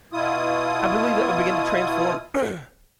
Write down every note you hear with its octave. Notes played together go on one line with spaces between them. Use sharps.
B2 E4 F4 D#6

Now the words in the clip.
I believe that would begin to transform,